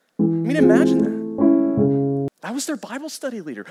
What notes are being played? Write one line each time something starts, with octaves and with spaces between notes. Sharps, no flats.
E3
G#3 C4 F4
A3
C#4 E4
C#3